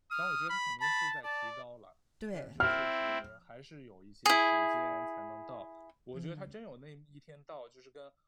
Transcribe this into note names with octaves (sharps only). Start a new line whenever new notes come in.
D#6 F6
B5
A5 B5
D5 A5
C4 E4 F6
E4 G#4